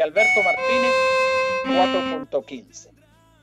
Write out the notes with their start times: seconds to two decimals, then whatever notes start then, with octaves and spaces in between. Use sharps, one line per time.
0.18 F#5
0.61 C5
1.66 C4